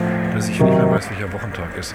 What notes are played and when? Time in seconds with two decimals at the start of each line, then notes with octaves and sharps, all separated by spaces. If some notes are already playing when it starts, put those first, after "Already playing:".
Already playing: A2 F3
0.59 C3 D#3 F#3